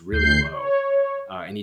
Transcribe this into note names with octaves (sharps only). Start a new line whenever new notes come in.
D2 G6 C7
C#5